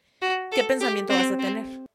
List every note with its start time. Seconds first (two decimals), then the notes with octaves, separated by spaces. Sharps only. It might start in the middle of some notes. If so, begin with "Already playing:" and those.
0.22 F#4
0.52 A4
0.81 G4
1.10 C4
1.39 C4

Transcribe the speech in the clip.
¿Qué pensamiento vas a tener?